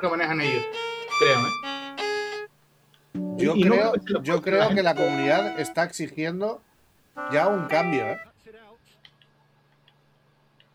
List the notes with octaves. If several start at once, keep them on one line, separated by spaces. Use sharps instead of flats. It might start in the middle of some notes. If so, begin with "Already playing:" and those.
A4
A#4
D6
C#4
G#4
F#3 D4
E4 F#5
C4 D4
G4 E5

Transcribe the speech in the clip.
que manejan ellos. Creo, ¿eh? Yo Y- y no creo, se yo creo la que la comunidad está exigiendo ya un cambio, ¿eh?